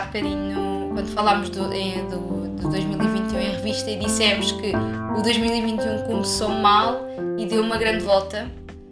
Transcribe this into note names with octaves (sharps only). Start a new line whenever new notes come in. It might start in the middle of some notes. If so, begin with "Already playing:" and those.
D4
G4
A3
F3
G3
G3
G2
D#3
A3
C4
C4
A3
G3
A2
A#3
A#3
C4
G3
G4
C4
F3
A3
F3